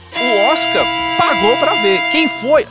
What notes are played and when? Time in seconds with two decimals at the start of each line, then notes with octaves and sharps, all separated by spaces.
0.13 E4 F5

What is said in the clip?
o Oscar pagou pra ver. Quem foi?